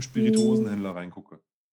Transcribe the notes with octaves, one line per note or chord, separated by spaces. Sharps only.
A3